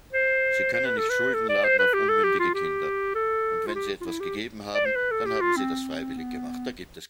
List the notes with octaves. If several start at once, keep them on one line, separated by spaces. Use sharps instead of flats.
C5
C5
B4
A4
B4
A4
D5
C5
B4
G4
A4
G4
F4
G4
A4
F4
G4
F4
E4
G4
D5
C5
B4
A4
G4
F4
C4
B3